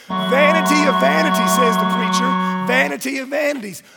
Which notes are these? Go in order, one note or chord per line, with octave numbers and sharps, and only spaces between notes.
F#3 A3 E5 C6 C#6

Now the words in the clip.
Vanity of vanity, says the preacher. Vanity of vanities.